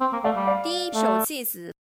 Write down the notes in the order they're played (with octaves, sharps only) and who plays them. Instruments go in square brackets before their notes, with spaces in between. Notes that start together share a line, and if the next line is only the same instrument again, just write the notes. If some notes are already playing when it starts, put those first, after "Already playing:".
[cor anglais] C4
A#3
[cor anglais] A3 [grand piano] D5 F5
[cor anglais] G3
[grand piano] D5 F5
[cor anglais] A3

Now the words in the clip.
第一首偈子，